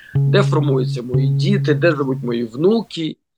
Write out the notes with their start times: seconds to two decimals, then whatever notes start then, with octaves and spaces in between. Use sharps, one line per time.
0.15 C#3
1.14 C#3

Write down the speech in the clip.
де формуються мої діти, де живуть мої внуки,